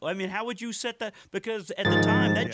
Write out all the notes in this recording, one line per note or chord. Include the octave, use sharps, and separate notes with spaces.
G#2 D#3 F3 A6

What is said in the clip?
I mean, how would you set that? Because at the time, that Yeah.